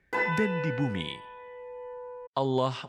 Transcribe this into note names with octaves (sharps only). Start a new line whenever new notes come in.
B4 A5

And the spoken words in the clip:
dan di bumi. Allah